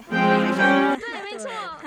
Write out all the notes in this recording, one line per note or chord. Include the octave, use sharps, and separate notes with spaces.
F3 G#3 C4 G5
G3 C#4 G5